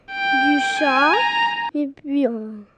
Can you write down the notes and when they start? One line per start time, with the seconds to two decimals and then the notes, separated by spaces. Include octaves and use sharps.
0.12 G5
0.80 G#5
1.14 A#5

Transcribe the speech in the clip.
du chat et puis euh,